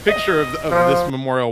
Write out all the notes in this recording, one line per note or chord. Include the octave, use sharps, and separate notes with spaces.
D#5
F3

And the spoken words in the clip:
picture of of this memorial